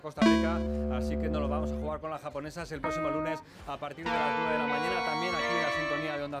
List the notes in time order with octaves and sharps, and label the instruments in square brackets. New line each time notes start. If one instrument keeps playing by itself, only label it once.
[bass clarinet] D2 [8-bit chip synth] A3 E4
[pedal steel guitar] D#4
[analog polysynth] A#3 [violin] A4 [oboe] B4
[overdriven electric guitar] F#5 [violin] C#6 B6
[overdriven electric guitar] E4 F5 [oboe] D5